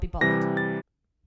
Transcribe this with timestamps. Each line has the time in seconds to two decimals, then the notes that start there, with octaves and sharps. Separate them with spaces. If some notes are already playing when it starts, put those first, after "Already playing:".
0.21 C3 E3 G3 A#6
0.57 A6